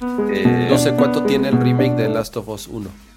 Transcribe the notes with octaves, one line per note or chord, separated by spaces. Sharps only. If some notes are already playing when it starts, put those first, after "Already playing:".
Already playing: B3
G#3
B2
D4
B3
G#3
B2
D4
A3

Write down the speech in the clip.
Eh, no sé cuánto tiene el remake de Last of Us 1.